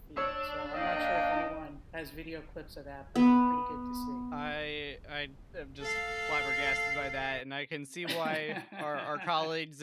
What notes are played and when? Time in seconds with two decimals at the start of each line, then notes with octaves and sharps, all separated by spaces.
0.17 D4 C#5 E6
0.74 A#3 D#5 F5 G5
3.16 B3
5.81 A4 F5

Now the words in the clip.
field. So I'm not sure if anyone has video clips of that, but it'd be pretty good to see. I I am just flabbergasted by that and I can see why our, our colleagues